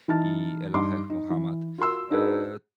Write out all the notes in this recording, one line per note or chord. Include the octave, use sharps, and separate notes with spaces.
E3 D#4 A5 F6 A6
G2 D#4 C6 D6
D#4
E3
F4 F#4 A#4 C6 E6
D4 D#4 F#4 G#4 A#4 B4